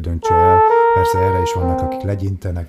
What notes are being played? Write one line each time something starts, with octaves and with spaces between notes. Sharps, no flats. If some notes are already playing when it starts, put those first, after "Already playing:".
A4
A#4
A#4
C4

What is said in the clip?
döntse el. Persze erre is vannak, akik legyintenek,